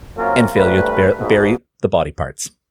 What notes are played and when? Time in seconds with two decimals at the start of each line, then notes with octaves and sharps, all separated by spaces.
0.17 C3 F#3 A#3 C#4 F4 A#4
0.56 A#1 G3 A3 A#4 B4
1.19 B1 G#2